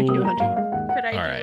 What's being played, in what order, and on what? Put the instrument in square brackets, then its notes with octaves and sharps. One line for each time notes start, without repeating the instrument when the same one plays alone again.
[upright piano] A#3 D#6
A#3 A#5
A#3 F5
G#3 F5
D#2 F#5
F#5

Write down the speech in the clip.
I can do a hunting roll. Could I All do right.